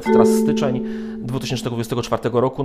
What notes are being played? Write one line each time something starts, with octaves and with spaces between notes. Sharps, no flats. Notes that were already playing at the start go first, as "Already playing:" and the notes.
A3 F#4 G4 A4